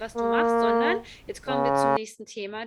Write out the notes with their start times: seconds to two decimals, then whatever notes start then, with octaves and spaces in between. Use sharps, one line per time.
0.16 A#3
1.48 C#3